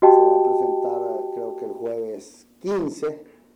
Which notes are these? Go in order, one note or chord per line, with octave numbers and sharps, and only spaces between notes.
F#4 G4 D#5 G5 A5